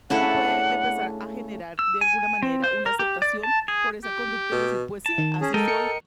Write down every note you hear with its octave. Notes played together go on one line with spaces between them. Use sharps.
C#3 A3 C#4 D4 E4 A4 F#5
E6
G#5
C4
C5
A#4
G4
D5
A5
G#4
G4
B2
A5
D#3
C#4 G#4
G#3 A4 A#4 D#5 G5
C#7